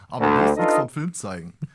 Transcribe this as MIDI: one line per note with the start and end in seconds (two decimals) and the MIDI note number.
0.19 0.50 38
0.57 0.80 62
0.57 0.80 63
0.57 0.80 65
0.57 0.80 69
0.57 0.80 71
0.57 0.80 75